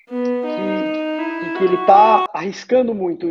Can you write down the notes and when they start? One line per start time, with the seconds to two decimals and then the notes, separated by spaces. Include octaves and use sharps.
0.10 B3
0.46 D#4
1.19 E4
1.55 F#4
1.92 F#4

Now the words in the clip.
que, que, que ele está arriscando muito.